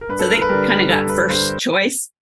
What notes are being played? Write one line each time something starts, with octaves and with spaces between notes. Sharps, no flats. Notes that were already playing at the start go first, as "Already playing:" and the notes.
A#4
G2 B4
A4
A#4
B4
D3 G3 A#4
B4
G2 A4
B4
D3 G3 C5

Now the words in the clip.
So they kind of got first choice.